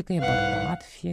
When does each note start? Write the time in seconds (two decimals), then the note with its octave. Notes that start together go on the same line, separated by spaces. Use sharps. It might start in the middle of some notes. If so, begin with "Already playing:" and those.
0.19 C2 G#2 B4 F5 F#5